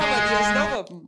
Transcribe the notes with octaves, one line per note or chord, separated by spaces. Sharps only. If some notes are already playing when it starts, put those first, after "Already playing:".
G#3